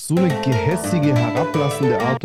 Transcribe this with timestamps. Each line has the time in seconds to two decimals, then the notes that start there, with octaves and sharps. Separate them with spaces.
0.17 C4
0.30 A3
0.52 A#4
0.71 E2
0.84 G2
1.03 D4
1.16 E4
1.37 B4
1.54 D3
1.71 E5
1.83 A4
2.00 A#3